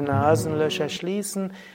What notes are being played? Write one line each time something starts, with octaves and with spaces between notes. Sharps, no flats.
C#3
G#2
A#3
A#2
F#3